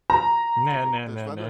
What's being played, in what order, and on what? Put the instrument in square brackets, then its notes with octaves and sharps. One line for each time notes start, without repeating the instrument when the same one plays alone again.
[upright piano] A#5